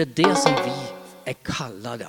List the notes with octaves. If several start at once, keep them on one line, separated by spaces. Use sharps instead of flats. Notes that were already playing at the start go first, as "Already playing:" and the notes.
D3
C#4
C4
F#3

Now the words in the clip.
är det som vi är kallade